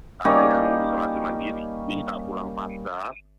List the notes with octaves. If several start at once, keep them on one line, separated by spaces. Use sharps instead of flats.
G3 A#3 C#4 D#4